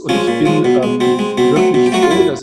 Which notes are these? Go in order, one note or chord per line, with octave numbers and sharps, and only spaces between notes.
F3 G#3 C#4
A#2
F3 G#3
B2
G#3
B2 C4
G#3
B2 C4
F#3 A3
B2
G4
F#3 A3 F#4
F4
F#2 E4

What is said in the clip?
und ich bin ähm, wirklich froh, dass